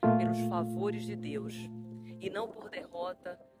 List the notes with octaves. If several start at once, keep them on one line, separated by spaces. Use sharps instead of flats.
A#2 A3 F4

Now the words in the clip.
pelos favores de Deus. E não por derrota,